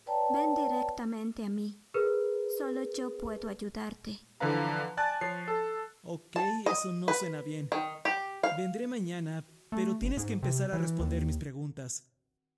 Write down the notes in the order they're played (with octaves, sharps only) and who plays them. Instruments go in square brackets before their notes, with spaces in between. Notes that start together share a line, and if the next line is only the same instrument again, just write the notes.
[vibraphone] B4 C#5 D5 G5 A5 A#5
[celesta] G#4 A#4 B4
[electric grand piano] D3 E3 F3 B4 F5 A#5
D5 G#5 A5 F#6 A6
F3 C#5 C7
A4
[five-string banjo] A5
D#5
B4
D#3
G4
F5
[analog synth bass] A3
G1
G#2
C3
E3
D#2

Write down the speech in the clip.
Ven directamente a mí. Solo yo puedo ayudarte. Ok, eso no suena bien. Vendré mañana, pero tienes que empezar a responder mis preguntas.